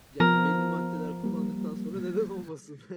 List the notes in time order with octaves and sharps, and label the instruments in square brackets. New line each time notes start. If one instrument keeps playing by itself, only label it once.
[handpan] F3 [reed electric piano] B3 [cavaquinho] A#4
[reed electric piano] G3 A#3